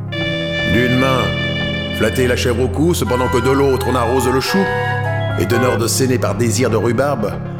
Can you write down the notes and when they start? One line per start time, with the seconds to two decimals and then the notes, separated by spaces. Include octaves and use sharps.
0.13 E3 D5
3.05 G5 B5 F6
3.80 G#5 A5
4.47 B4 F#5 A#5 G#6
5.04 E5 G#5
5.31 E5 F5 F6
5.50 G4 C5 C#6 F#6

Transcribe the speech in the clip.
D'une main, flatter la chèvre au cou, cependant que de l'autre on arrose le chou Et de de saigner par désir de rhubarbe